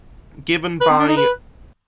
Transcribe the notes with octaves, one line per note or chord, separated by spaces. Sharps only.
B4
C4
D4
D#4
B4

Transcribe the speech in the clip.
given by